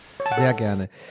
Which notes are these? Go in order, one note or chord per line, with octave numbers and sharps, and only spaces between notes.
C#5
A5
F#5
A4